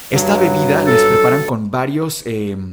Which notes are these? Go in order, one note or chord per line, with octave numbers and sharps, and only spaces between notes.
G2 F#3
A4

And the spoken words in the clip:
Esta bebida les preparan con varios, eh,